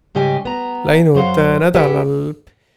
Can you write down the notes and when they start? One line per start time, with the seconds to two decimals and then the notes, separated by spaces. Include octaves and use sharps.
0.15 G#2 C#3 G3 G4 D#5 G#5
0.45 B3 A#5
1.14 F#2 F#3 C5 F5 F#5
1.74 C#4 G4 B4 E5 F#5 G#5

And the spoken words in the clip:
Läinud äh, nädalal